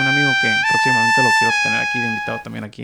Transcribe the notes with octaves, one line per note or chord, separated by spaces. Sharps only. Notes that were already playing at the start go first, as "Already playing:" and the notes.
Already playing: G5
A5
G#5